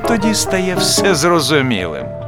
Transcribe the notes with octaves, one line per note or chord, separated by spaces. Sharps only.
E4 F4 G#4 C#5 E5
D#4 A#4 A#5
G4
D#2 G3 D#4 F#4 F6
F#2 G#3 D4 G#4 C#6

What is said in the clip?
тоді стає все зрозумілим?